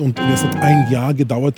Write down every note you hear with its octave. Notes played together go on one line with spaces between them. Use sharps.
G1 D#3 F#3 C4
G5 G#5